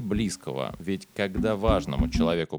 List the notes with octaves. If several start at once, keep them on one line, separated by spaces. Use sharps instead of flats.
C#4
B3
C#4
B3
A#3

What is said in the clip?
близкого, ведь когда важному человеку